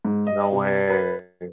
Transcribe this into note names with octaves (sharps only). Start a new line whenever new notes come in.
G#2
D#5
C3
B4